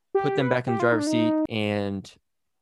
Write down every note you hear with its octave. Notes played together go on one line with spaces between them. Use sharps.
G4
B4
G4
F4
D#4
D4
D#4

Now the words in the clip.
put them back in the driver's seat. And